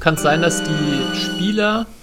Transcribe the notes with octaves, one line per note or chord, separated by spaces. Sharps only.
G#2 F3 G3 F#6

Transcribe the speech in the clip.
Kann es sein, dass die Spieler